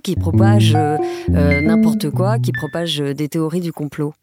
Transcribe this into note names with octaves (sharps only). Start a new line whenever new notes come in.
F#2
A2
F#5
F4
F2
C7
A3
G#3
B2
A6